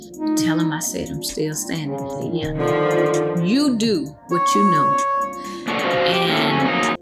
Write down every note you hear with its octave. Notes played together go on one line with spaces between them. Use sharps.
D#4
C#3
D#3
D3 F3
C#5
B3 D4 A4 C#5 D5 F#5
F#4 C5 D#5 F5
G4
A#3 C#4 E4 A4
F2 C#4
F#3 A#3 D#4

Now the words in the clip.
Tell him I said, I'm still standing. I said, Yeah, Nate. You do what you know. And,